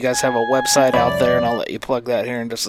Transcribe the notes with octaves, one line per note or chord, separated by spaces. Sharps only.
G#5
C4
C2 F2 C#5 D5 E5 B5